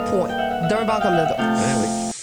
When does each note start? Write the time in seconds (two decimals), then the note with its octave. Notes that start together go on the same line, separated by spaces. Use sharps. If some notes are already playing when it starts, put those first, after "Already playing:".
Already playing: A#2 G3 A4 B4 D#5 F5
0.29 G5
0.38 E5 F#5
0.50 E5 F#5
0.63 E5 F#5
0.76 E5 F#5
0.87 D#5 F5
1.00 F5 G5
1.13 E5 F#5
1.25 E5 F#5
1.37 C3 F3 A3 F5 G5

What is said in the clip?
Point. D'un bord comme de l'autre. Oui.